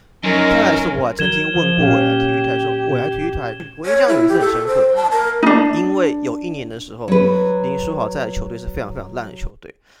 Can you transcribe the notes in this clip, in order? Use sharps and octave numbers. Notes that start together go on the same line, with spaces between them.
F#2 C#4 D#4 A#4 G#5 C6
F#3 A#4 G#6 E7 G7
F3
A#2 C#4 G4 F5
C#5
E4
G4
A4
C5
A5
A#4
D4 D#4
F#3 B4